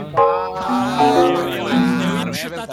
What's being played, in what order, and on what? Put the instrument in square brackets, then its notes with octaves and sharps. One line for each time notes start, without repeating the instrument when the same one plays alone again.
[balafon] A#4 C#5 G#5 C6
B3
C#4 A4 F#5 A5
F4 C5 F#5
F3 F#3 B3
F3